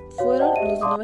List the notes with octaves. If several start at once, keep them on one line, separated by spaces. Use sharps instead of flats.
F#4 C#5 F5
C5 D5 D#5 F#5 G5 A5
G4 D#5 E5 D#7
D5 F5 A5 C6 D6 D#6